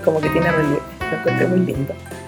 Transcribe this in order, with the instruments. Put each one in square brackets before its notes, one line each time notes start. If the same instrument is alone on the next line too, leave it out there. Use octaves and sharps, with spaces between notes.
[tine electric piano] D#2 D3 F#3 B3 [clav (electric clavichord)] D#4
[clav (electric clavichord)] D#4
E4
F#4
[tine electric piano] B2 G3 C4 E4 [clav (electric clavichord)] F#4